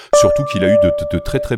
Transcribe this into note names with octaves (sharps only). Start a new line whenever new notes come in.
D5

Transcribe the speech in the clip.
Surtout qu'il a eu de, de, de, très très